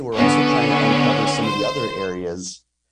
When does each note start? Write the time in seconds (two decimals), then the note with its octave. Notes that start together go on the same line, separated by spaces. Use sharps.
0.13 D3 B3 C#4
1.44 C5